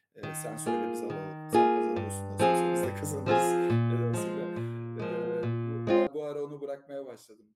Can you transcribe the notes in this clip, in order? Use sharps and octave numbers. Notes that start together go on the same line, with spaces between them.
D#3
A#3 F4 G#4
D#3
A#3 F4 G#4
G2
F3 C4 F4 G#4
G2
F3 C4 F4 G#4
A#2
F3 G#3
A#2
F3 G#3
A#2
G#3 C4 F4